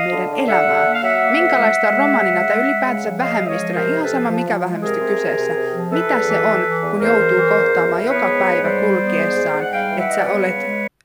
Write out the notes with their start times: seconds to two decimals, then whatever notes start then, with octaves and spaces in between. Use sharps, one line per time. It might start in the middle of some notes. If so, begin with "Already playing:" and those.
Already playing: D#5 F5
0.12 D3
0.30 D3
0.48 D3 E5 F#5
0.66 D3
0.84 A#3
0.94 F5
1.02 F#3 E5 F#5
1.21 A#3
1.39 F2
1.57 G#3
1.75 G#3
1.93 C#3
2.11 C#3
2.29 G#3
2.48 G#3
2.65 G#3
2.83 C#3
3.02 F3
3.19 C#3 D#5 F5
3.38 G#3 E5
3.46 C#5 D#5
3.55 F3
3.74 C3 A#4 C5
3.92 C3
4.01 A4 B4
4.11 F3
4.28 F3
4.46 F3
4.65 G#3
4.83 C3 G#4 A#4
5.01 C3
5.19 C3
5.37 C3
5.55 C3
5.73 F3
5.91 E3 A4 B4
6.10 E2
6.27 E3
6.45 E3
6.64 E3
6.82 E2
6.99 E2 A#4 C5
7.18 E3
7.36 E3
7.54 E2
7.73 E2
7.91 E3
8.09 B3 B4 C#5
8.26 G#2
8.45 G#2
8.63 G3 C5 D5
8.82 G3
8.99 B3
9.17 G#2
9.36 G#2
9.53 G#2
9.60 F#5
9.72 G3 F5 G5
9.90 E3
9.98 E5 F#5
10.08 G3 D#5
10.18 D5
10.26 B3 B4 C#5
10.44 C#3
10.62 G#3